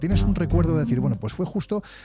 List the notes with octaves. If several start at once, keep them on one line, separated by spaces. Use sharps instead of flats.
E1 G2
G2
F#1 F#2 E3
B2
A#3
G3